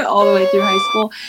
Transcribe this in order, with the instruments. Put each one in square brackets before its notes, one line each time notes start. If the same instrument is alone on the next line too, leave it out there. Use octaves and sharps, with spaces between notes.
[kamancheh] C#5
D6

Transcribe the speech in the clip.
all the way through high school.